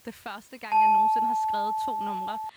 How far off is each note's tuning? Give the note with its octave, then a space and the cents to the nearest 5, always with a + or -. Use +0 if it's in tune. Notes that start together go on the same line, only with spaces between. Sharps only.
A5 -15